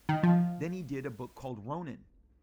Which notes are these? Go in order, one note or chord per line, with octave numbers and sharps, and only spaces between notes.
D#3
F3